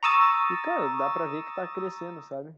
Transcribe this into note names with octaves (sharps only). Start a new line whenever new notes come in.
A#5 C#6 D#6 E6 A6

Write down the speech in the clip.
E, cara, dá pra ver que tá crescendo, sabe?